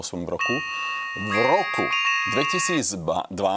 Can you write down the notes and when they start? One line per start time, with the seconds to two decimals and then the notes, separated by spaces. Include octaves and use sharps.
0.39 C#6 D#6 A#6 E7 F7
1.30 C#6 D#6 G#6 A#6 C7 D7
1.91 C#6 A#6 D7 D#7 F7
2.05 C#6 A#6 E7 F7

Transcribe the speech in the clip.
roku. V roku 2002